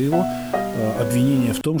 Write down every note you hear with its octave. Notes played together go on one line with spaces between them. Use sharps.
B2 E5 F#5
G3 D#5 F5
E2 B4 C#5
C4